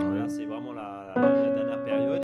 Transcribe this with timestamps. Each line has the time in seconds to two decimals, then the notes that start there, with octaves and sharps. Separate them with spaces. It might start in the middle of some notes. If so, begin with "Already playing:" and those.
Already playing: D4
1.16 B3
1.22 C#4
1.91 C#4